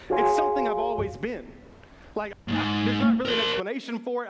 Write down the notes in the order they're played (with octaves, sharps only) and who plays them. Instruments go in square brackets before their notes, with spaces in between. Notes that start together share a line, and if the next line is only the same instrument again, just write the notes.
[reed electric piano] F#4 G#4 C#5 F5 G#5 C6
[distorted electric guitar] D#2 G#2
A#4 C5